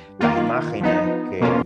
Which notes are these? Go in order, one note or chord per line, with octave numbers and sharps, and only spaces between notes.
D#3 A#3 F4
F3 B3 D#4
B2 A#3 C#4 F4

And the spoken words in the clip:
las imágenes que